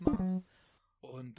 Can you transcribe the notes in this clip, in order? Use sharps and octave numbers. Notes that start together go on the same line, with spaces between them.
D4
A3
F#3